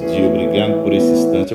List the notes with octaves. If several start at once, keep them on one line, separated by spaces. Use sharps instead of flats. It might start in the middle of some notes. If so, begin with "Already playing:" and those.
Already playing: A2 E3
A3
B3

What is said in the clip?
dia, obrigado por esse instante,